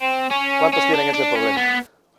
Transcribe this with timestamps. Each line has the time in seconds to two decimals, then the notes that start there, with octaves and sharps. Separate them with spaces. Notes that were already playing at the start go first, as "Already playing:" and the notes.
Already playing: C4
0.31 C#4
0.73 C#4
0.94 D4
1.14 D4
1.36 C#4
1.57 B3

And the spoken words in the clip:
¿Cuántos tienen ese problema?